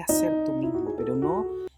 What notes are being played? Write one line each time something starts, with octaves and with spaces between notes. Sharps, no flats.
D#4
E4
F#4
G#4
A4
F#4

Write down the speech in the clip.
a ser tú mismo, pero no